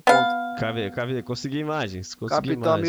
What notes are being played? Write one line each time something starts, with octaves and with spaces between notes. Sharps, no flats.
B3 F5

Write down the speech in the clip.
ponto. Cabe, cabe, consegui imagens. Consegui Capitão imagens.